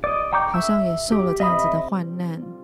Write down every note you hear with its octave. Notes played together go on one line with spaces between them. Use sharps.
D5 D#5
G5 A#5 C#6 D6 G6
E5 E6
G4
D#5 E5 B5 D#6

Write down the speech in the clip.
好像也受了这样子的患难，